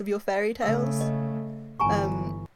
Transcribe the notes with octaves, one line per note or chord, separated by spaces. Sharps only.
C#3 A3 E6
D#5
G1 E3 G#5 A#5 C#6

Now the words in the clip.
of your fairy tales. Um,